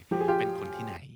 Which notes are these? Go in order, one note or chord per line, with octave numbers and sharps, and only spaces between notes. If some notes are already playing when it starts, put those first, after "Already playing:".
F3 G4
G#4
F4 G4